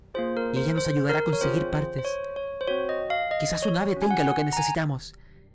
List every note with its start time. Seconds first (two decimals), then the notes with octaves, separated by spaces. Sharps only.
0.14 A#3 F4 G#4 C5
0.37 A#4
0.57 C5
0.78 C5
1.09 A#4
1.33 C#5
1.41 C4 F4 G#4 C5
1.73 C5
1.99 C5
2.05 C#5
2.36 C#5
2.61 C5
2.68 C4 F#4 C#5
2.89 D#5
3.10 F5
3.31 D#5
3.62 C#5
3.94 C#4 F#4
4.02 G#5
4.11 F#5
4.26 F#5
4.53 A#5
4.57 G#5